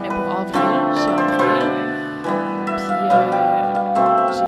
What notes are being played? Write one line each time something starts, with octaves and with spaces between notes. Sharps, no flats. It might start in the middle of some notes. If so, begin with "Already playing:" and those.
Already playing: E3 G3 B3
B4
D3 F3 A3 C4
D5
E5
C5
C5
B2 B3 C5
D5
E3 G3 B3
E5
F5
B2 G3 B3 F5
G5
F5
B2 A3 C4 E5
C5
E5
F5